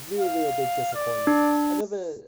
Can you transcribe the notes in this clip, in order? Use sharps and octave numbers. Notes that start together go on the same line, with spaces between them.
F5
D5
D4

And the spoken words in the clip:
real, real big disappointment. Another